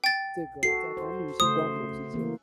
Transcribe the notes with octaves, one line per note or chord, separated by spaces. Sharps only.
G5 A6
F#4 A4 C7
C5
C#3 A3 C5 D#6
E3 A#3